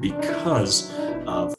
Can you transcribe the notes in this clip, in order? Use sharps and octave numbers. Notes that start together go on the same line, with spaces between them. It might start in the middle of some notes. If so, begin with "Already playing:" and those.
Already playing: E2 C3
D4
D#4
D#3 E4
F#3
D4
D#4
B2 E4
D4